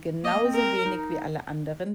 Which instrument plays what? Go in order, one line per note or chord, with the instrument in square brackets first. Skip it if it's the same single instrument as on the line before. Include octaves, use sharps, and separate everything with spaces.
[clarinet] A#3 [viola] D#5
[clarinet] A#3
C4
[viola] A#4
[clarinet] D#4